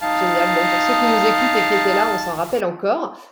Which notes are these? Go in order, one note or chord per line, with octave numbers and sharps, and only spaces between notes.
D#4 F5 A5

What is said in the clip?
Génial. Bon, pour ceux qui nous écoutent et qui étaient là, on s'en rappelle encore.